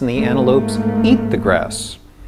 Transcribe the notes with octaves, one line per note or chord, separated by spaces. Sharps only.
G#2 A3 A#3